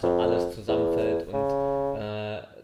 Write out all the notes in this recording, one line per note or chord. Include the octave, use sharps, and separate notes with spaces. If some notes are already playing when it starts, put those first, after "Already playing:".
F2
E2
C#3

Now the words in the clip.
so alles zusammenfällt und äh,